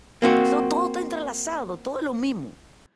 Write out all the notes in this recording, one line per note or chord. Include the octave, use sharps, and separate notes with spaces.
A#3 C4 F#4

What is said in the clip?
So, Sí. Todo está entrelazado, todo es lo mismo.